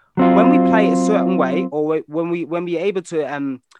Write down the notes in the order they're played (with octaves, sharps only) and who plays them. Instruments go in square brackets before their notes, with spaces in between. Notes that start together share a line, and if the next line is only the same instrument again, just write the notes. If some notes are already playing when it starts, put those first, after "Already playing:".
[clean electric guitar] F#3 C4 F4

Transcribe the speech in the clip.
When we play a certain way, or when we when we're able to um